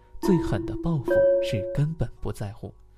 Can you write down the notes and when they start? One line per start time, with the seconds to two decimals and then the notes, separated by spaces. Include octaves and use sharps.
0.23 E4 F4
1.08 F4 C#5